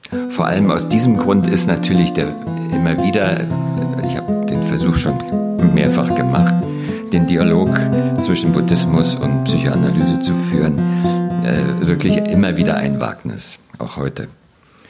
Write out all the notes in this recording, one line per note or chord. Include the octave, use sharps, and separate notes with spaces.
B3
E3
D4
F4
B3
F3
D4
F4
A3
E3
C4
F4
E3
C3
B3
F4
G#3
E3
B3
F4
G#3
F3
B3
F4
F3
D3
A3
C4
G#3
C3
B3
E4
F3
C3
B3
C3
A3
F3
C4
F3
B3
F3
F4
F3
F3
D3
G#3
D4
G#3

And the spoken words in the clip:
Vor allem aus diesem Grund ist natürlich der immer wieder, ich habe den Versuch schon mehrfach gemacht, den Dialog zwischen Buddhismus und Psychoanalyse zu führen, äh, wirklich immer wieder ein Wagnis, auch heute.